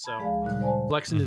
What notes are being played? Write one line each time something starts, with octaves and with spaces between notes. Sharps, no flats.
A5 B5 G#6
D2 F3 G#3 G#4 D5 F5
A#2 C#3 G3 D#4 F#6
C5 D5 G#5 A5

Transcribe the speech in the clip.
So Flexen mm-hmm.